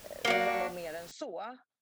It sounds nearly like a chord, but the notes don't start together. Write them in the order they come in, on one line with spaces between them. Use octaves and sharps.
A#3 F#4 D4